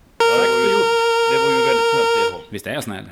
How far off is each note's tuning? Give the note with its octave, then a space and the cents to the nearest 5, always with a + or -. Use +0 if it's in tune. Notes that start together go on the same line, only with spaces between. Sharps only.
A#4 -15